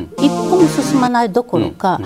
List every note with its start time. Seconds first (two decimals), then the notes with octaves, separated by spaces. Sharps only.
0.18 A#2 F3
0.39 A3 D#4
0.59 D2 D#3
0.80 C3 G3 D4